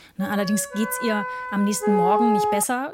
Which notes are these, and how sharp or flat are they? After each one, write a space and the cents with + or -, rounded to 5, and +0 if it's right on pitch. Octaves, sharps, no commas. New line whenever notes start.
C#5 +30
B4 +30
G#4 +20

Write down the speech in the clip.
Ne, allerdings geht es ihr am nächsten Morgen nicht besser.